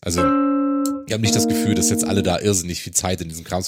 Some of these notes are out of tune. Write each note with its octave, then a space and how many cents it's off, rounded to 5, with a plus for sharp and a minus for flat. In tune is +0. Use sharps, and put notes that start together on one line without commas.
C#4 +30 C5 +10 E6 +5
A#3 -10 D#4 +0